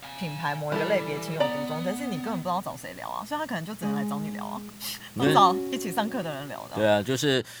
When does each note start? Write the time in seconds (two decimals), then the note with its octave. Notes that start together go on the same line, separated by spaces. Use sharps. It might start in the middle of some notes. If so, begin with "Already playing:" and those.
0.03 F5 G#5
0.72 E3 G3 E4 A4
1.40 B3 D5 A#5
3.83 G#3
5.22 C#4 F#4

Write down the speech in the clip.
品牌、某一个类别情有独钟，但是你根本不知道找谁聊啊，所以他可能就只能来找你聊啊，或找一起上课的人聊的啊。对啊，就是